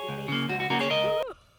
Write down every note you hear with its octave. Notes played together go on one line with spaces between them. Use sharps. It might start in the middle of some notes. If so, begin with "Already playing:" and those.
Already playing: G#4 C#5
C#2
C#3 A#3
C#2 F#4
F#4
C#3 A#3 F#4 A#4
G#4 C#5
C#2 A#4 D#5